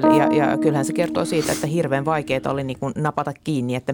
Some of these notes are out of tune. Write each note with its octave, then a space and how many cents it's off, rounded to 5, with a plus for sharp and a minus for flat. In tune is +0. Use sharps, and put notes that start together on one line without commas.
A#3 +0 D#4 +5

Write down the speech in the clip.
Ja, ja kyllähän se kertoo siitä, että hirveän vaikeaa oli niin kuin napata kiinni, että